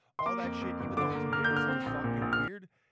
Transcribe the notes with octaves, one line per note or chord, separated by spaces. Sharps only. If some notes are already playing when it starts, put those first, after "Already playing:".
C6
A#3 D6
F2
F2
G1
D3 D6
A#3
A#3 F6
G6
D3
F6
C4
A#1
A#2
A#1
F6